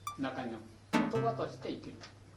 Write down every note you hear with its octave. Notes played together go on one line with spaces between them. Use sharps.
D6
E3 G#3 A3 B3 D4 D#4
C3